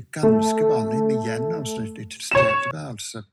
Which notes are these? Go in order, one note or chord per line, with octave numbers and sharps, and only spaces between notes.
A3
C#5 E7